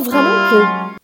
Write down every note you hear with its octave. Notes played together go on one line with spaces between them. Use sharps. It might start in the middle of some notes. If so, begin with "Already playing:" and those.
G3 A#3 E4 F4
F#3 G#3 C#4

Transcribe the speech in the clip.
vraiment que